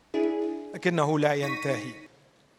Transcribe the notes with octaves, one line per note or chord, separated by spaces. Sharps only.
D4 E4 G#4
D#4 C#6 A#6 B6 D#7